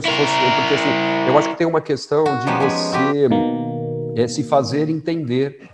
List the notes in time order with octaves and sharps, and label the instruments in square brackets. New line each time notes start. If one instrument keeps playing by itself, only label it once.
[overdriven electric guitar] E4 A#4
[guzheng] F#4
F3 G3 G#3 B3 C#4 D#4
F3 G#5 B5
C4 F#4 G4 B4
[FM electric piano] B2 D#3 A#3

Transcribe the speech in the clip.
Se fosse, porque assim, eu acho que tem uma questão de você é, se fazer entender.